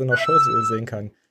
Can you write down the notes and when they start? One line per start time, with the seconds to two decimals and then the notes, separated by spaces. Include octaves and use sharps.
0.10 F#6
0.16 E5
0.22 E6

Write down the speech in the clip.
in der Show sehen kann.